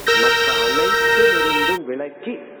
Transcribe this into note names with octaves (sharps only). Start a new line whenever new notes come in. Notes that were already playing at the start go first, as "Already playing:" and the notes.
A#4 E6 G6 A#6